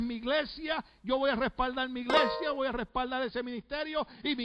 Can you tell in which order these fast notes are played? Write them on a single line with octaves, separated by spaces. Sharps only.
C5 A#4 D#5